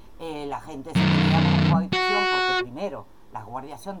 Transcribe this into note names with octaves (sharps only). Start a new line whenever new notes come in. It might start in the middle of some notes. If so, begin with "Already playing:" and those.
F#2 D#3
F#4